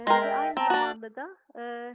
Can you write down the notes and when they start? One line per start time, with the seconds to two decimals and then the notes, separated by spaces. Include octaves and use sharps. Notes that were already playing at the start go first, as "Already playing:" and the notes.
0.07 G#3 A#4 G5 C6
0.21 E5 G5
0.57 C4 A5 A#5
0.70 D4 F#4